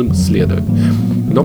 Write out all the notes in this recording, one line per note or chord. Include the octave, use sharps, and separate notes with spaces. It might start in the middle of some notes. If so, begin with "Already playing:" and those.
F2 D3 F#3
F#2 D3 F#3 A3
G#2 E3 G3 A#3
A#2 F#3 B3
D3 F3 A3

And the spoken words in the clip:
им следует но